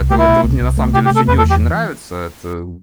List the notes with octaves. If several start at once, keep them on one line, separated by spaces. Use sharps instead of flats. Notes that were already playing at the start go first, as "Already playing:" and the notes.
Already playing: C2
A3 G4
E4
B2
C2
C2
A3
C3 G4
G4
A3
A4
E2 B4
A4
E3
G4